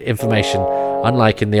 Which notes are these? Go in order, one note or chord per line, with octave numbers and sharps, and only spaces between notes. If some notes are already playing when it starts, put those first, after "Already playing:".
F#2 C#3